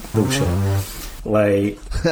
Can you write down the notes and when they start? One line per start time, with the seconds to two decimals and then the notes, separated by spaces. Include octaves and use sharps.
0.14 A2
0.25 C3
0.35 C#3
0.46 F2
0.56 G2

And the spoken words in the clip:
bullshit. Like,